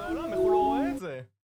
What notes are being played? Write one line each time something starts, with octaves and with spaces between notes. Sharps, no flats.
E4
E5
F#4
G#5
C#4
C5